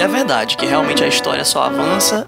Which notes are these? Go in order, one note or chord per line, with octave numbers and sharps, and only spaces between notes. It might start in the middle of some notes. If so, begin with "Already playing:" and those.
Already playing: B3 D4
C#4 E4
C#4
B3 D4
B3
C#4
C#4 E4
C#5
G#4 B4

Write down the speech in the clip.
é verdade, que realmente a história só avança,